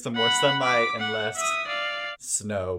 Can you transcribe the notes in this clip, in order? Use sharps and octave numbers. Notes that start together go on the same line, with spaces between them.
F#5 B5
D6 B6
F#5
E5 D#6
D5 F5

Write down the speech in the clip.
some more sunlight and less snow